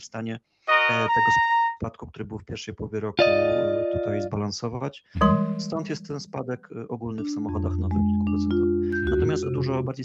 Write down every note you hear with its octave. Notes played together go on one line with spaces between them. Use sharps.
F#4 A#4 D#5
A#5
F4 D5 D#5
E3 G3 G#3 C6
D4
F2
G#3
D4
F4
G6
F#4
C3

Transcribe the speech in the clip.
w stanie tego spadku, który był w pierwszej połowie roku, y, tutaj zbalansować. Mhm. Stąd jest ten spadek y, ogólny w samochodach nowych, kilkuprocentowy. Mhm. Natomiast dużo bardziej